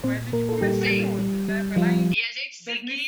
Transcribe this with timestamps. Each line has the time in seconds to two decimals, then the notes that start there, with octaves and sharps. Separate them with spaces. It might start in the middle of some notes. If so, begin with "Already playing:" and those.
0.04 A#2 C4 C5
0.33 A#2 A#3 A#4
0.49 A4
0.61 A#2 G3 G4
0.91 G3
1.19 G3
1.48 G3
1.76 F3 G3 F4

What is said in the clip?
Foi a gente começou Sim. juntos, né? Foi lá em E a gente 2006.